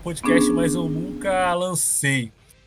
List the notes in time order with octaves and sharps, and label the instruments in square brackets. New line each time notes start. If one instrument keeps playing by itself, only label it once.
[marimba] B3 C#4 D4 G#4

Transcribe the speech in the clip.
podcast, mas eu nunca lancei.